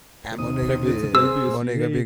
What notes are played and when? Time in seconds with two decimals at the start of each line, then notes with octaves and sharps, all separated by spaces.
0.39 D#2 C3 D#6
1.15 C4 G#4 C5 E6